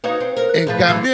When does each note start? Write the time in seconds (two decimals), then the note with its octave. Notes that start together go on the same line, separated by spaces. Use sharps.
0.04 D#4 F#4 B4 C#5 F5
0.20 C4
0.37 A#4
0.49 F#6
0.67 A2 F3 G#4 B4 A6
0.88 A2 D3 E3 F5 E6 C7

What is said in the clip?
En cambio,